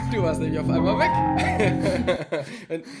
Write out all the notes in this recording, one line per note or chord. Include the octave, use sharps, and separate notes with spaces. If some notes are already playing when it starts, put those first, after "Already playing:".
Already playing: F1 A5
F2 C3 E3 G#3
F1
F2 C3 E3 G#3
B5
F2 A#5
A#5
C3 D#3 G#5
G5
F2 F#5
C3 D#3
E2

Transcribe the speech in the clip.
Du warst nämlich auf einmal weg. und,